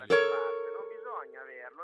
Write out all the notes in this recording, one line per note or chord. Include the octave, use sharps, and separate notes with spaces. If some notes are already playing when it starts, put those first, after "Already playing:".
A4 A#4 C#5